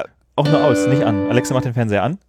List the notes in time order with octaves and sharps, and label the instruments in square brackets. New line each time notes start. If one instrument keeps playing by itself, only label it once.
[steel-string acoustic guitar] D4 [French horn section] B4